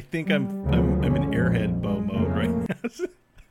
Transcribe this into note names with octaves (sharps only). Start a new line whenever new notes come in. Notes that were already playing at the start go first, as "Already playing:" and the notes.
G3
D2 C#3 F3 F#3 B3
G1 D3 G#3 C#4
A#1 F2
G#3
F2 C#3 A3 A#3